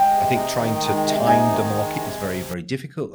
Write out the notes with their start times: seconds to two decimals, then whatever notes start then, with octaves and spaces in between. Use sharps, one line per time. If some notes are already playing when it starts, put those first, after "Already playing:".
Already playing: G#3 G5
0.11 C3
0.35 D#4
0.58 D#3
0.81 G#3
1.04 C3
1.27 D#4 G#5
1.50 D#3
1.74 G#3
1.96 C3
2.20 C3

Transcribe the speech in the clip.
I think trying to time the market is very, very difficult.